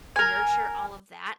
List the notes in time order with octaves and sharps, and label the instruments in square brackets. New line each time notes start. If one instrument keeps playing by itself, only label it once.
[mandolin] A#4 G#5